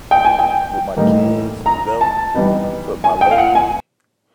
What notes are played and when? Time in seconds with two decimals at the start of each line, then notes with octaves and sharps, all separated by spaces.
0.11 G5
0.25 G#5
0.39 G5
0.96 A2 E3 G3 A#3 D#4
1.66 A#5
2.01 A5
2.34 E3 G3 B3 D#4
3.04 G#5
3.21 G5
3.31 F5
3.38 F#5
3.55 G#5